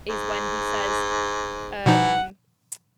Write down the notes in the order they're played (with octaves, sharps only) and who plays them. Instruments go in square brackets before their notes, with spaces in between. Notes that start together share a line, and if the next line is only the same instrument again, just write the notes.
[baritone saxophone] G#2
[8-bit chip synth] B2 F3 D#4 [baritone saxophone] E3 [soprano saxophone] F#5